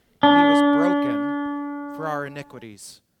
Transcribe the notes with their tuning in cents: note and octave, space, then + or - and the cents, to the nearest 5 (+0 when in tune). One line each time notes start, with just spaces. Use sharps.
D4 -35